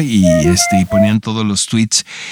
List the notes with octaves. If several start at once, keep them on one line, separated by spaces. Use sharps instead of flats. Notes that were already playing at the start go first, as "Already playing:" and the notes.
D#5
F4
F5
E5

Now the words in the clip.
Y este, y ponían todos los tweets.